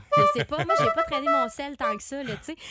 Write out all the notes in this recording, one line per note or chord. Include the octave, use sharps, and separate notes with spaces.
D5
E5
D5
E5
E5
D5
E5
D5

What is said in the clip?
Je sais pas. Moi, j'ai pas traîné mon sel tant que ça, là, tu sais.